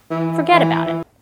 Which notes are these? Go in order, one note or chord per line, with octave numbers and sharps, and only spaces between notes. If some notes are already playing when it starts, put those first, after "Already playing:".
E3
E3
E3